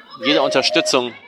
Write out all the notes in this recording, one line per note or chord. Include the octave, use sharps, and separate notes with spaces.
C5
C#5
D#5
F5
D#5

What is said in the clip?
jede Unterstützung